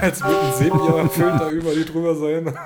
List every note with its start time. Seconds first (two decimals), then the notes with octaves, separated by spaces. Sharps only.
0.21 G4 D5 G5 C#6 F6
0.70 G4 C#5 G5 A#5 C#6
1.20 E5 G5 D6 F6